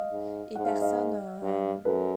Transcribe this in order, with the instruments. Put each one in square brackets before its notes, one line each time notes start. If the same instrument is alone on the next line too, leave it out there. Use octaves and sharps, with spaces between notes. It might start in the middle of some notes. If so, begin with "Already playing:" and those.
Already playing: [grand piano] D#5 F5
[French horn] G#2
[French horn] G#2 [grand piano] F#5
[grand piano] F5
E5
D#5 F5
[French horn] G2
[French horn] F#2 [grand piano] A4 B4